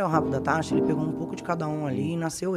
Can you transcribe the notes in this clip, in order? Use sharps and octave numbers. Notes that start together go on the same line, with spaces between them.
F1 F2 C3 D#3
C2 C3 G3 A#3 D#4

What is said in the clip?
é o rapo da taxa, ele pegou um pouco de cada um ali e nasceu